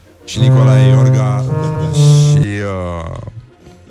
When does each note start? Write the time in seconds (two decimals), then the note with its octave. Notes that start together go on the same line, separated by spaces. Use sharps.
0.38 C3
1.48 D#3
1.91 D3